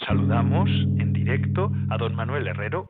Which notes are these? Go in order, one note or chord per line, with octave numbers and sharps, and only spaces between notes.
G2 C#3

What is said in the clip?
saludamos en directo a don Manuel Herrero,